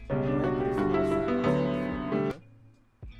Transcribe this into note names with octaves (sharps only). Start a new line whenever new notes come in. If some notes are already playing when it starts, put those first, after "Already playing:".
C#2 B2 G3 C#4
D4
F#4
G4
G2 D3 G3 F#4
E4
E4
B3
D2 D3 F#3 B3
D3 G3 A3